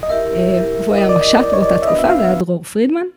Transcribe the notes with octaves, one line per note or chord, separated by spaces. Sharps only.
D#5
E4 G4 A#4 E5
E4 G4 A#4
E4 G4 A#4 D#5
D5
D#5
E4 G4 A#4 D5
C#5
D5
E5
B3 D4 F#4 B4 D#5
E5
F5
E5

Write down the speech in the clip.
אה, והוא היה מש"ט באותה תקופה, זה היה דרור פרידמן.